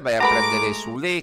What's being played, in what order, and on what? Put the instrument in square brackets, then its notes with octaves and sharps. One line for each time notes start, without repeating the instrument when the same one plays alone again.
[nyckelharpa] G#3 A3 [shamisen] F#4 B4 B5 [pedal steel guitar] A#5 [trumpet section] D6